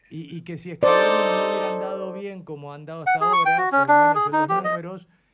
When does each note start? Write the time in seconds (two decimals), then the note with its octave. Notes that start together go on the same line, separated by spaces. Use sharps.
0.83 D#4 A4 C5 D5
3.07 F#5
3.21 G#4
3.33 C#6
3.46 G5
3.58 F#4
3.72 C#4
3.88 D4
4.15 G#4
4.33 D#4
4.49 G4
4.64 D#5